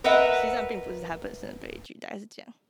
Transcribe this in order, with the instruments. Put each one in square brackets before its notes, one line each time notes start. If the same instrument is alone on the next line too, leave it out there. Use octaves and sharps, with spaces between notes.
[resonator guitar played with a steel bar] A#4 B4 D#5 E5 F#5